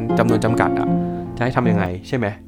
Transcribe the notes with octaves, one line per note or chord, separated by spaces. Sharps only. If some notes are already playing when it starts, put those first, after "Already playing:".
Already playing: A#2
F3 F4 G#4
D#4 F#4
A#2 C#4 F4
F3
A#2
F3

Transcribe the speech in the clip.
จำนวนจำกัดอะจะให้ทำยังไงใช่ไหม